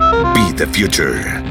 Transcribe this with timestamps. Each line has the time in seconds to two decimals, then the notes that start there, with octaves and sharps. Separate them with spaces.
0.01 E5
0.12 A#4
0.24 F4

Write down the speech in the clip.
Be the future.